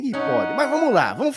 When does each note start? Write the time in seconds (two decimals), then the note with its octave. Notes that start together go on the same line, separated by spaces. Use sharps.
0.13 C#4 D#4 F#5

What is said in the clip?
que pode? Mas vamos lá, vamos